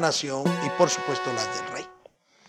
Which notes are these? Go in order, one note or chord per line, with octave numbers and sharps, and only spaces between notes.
F3 F#4 B4 C#5 A5